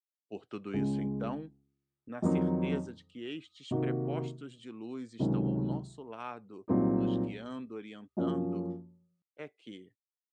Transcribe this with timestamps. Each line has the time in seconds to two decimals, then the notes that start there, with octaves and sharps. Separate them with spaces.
0.73 C#2 C#3 G#3
2.22 F2 D#3 F#3 C4 D#4
3.71 C3 D#3 A#3 D#4 F#4
5.19 C#2 C3 D#3 F#3 C#4
6.68 C2 A#2 F#3 C4 D#4
8.17 F#2 F3 A#3 C#4